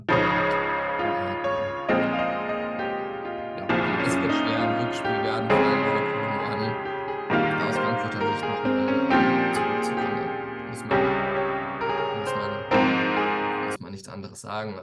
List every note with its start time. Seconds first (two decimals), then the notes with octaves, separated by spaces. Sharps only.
0.09 C#2 C#3 F3 D#4
0.99 F4
1.44 C#5
1.88 A#2 F3 G#3 C4 D#5
2.13 F5
2.19 D#5
2.49 D#5
2.79 G4
3.25 F4
3.69 C2 A#2 F3 G#4
4.00 C#4
4.29 D#4
4.59 F4
5.05 G4
5.50 F2 C#3 G#3 C4 G#4
6.40 G#4
6.62 G4
6.85 G4
7.08 G#4
7.30 G#2 D#3 G3 A#3 F4 A#4
7.76 C5
8.21 A#4
8.43 G#4
8.65 C4
8.88 C#4
9.10 A#2 F3 C4 G4
9.56 G#4
9.97 G4
10.01 G#4
10.91 C#2 C3 G3 C#4 G4 G#4
11.36 C#5
11.81 A#4
11.89 G#4
11.97 A#4
12.27 C5
12.71 G#2 F3 C4 A#4
13.17 G#4